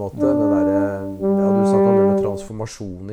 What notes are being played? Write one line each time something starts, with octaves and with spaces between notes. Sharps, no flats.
D4
G3